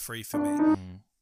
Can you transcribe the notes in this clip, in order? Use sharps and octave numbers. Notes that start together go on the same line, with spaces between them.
D4
D#4